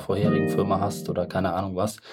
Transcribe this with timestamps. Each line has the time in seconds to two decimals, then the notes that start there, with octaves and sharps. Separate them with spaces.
0.22 D#3 F3 G3 A#3 D#5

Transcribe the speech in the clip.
vorherigen Firma hast oder keine Ahnung was